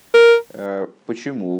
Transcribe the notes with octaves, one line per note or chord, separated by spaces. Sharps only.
A#4